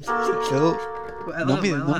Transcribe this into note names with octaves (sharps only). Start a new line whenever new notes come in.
A#3 F#4 A4 A#5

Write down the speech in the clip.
Eu. Vai Não lá, me, não lá.